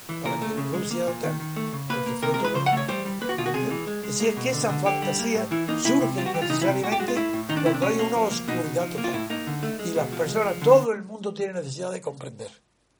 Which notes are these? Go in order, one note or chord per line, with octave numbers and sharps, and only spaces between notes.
E3
A#2 A#4
A3
C#3
G#3
A#3
A#2
D#3
D#3
A3
C#3
A#3 B4
A#3
C3 A#4
A#4
G#3
B4
C#3 C5
F#5
A3 C#5
G3 C5
G3
A#3 B4
F#4
B2 F4
F#4
C3 G#4
E3
G#3
G#3
A#3
B2
D3
D3
D3 G4
G3
A#3
A2
E3 E4
A#3 D#4
C3 E4
C3
G3 F4
F#4
E3 G4
F4
E3 D#4
E4
C3
A#2 F#4
G4
G#3 F#4
F4
A2 E4
A2
D#3 D#4
D4
C3 E4
D4
B2 C#4
A#3
F3
A#3
B2 D#4
B2
F3
A#3
F4
A2 E4
A#3 D#4
D3
A3
G#3
B2
F3
G#3
F3
D3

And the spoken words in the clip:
para que Rusia tal o que fue todo una invención. Decir es que esas fantasías surgen necesariamente cuando hay una oscuridad total Y las personas, todo el mundo tiene necesidad de comprender.